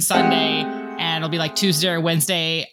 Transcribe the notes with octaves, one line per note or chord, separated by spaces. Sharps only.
G#3 A3 C4 G4 F#5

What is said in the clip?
sunday and it'll be like tuesday or wednesday